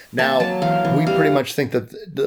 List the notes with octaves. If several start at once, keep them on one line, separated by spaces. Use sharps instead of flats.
A#3 A5
F#3 A5
E3 F5
E3
G3 F5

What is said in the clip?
Now, we pretty much think that the,